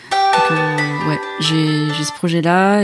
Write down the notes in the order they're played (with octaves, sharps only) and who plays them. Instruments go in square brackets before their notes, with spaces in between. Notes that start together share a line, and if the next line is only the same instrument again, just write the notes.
[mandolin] G4 G5
B3 A5
B3
D4 B5
G4
D4
A4
A4
D4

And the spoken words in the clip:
Donc, euh, ouais, j'ai ce projet-là.